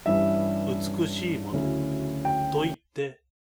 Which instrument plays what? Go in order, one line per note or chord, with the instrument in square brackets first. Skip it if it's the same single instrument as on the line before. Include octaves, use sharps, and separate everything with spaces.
[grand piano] G2 E3 G3 C#4 E4 E5
D2 C#3 F#3 C#4 E4
G5